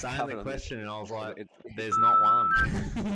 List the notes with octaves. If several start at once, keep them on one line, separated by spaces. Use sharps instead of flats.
E6
E6
G6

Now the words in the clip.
saying the question, and I was like, "There's not one."